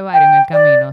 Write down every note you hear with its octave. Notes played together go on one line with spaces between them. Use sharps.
G5
D5